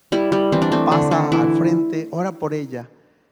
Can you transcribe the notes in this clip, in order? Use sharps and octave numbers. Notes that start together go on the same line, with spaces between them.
G3 E4
G3
E3 C4
D4
A3 C4
D3 D4
D3
E3 E4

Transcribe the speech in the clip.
pasa al frente, ora por ella.